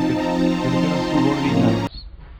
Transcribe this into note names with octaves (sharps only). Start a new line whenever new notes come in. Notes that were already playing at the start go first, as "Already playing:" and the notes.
Already playing: F3 C4 D#4 A5
A#5
C6
A#5
A5
A2 F3 A#3 C#4 A#5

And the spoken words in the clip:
pero me refiero a subordinados.